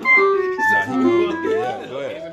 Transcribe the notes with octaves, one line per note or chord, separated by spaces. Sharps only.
C6
G4
F#4
A5
C4
F4
E4
A4